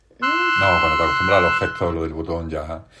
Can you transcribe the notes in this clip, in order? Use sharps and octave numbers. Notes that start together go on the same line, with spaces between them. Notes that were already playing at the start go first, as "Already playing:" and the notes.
C6 E6 F#6